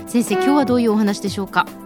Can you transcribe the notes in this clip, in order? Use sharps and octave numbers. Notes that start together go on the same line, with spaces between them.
F#4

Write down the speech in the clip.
先生今日はどういうお話でしょうか？